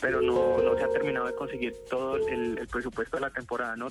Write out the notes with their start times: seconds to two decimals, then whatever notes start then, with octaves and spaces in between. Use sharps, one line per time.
0.08 F#4
0.14 A4
0.36 C5
0.58 A#4
2.13 A4